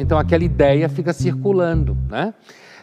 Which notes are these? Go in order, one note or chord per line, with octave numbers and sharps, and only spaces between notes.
F1
F2
B1
C#3
C3
C2